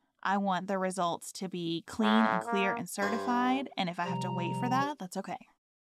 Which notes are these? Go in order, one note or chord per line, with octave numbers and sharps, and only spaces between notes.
A2
A#3
G2 G3 D4 C5 G#5
C3 F3 G3 A#5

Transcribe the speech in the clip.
I want the results to be clean and clear and certified. And if I have to wait for that, that's okay.